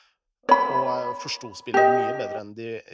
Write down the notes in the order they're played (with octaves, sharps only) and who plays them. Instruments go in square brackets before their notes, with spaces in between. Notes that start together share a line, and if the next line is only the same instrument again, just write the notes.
[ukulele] C#5 B5
G4 D#5